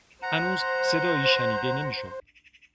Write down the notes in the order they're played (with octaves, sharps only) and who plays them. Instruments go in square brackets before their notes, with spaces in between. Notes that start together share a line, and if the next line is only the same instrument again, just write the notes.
[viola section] C5 [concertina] F#5 A#5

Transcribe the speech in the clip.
هنوز صدایی شنیده نمی‌شد.